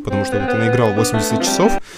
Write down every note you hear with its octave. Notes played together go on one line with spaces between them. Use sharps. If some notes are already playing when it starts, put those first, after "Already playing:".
Already playing: D4
C4
B3
C4
B3
B3
B3 D4
A3
A3 C4
F3
G3
G3 B3